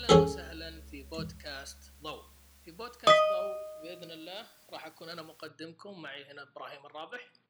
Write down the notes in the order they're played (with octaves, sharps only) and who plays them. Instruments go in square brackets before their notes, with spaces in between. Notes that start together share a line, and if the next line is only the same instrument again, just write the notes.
[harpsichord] C#4 G#4 A4
[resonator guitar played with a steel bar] D#5 [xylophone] D#6 B6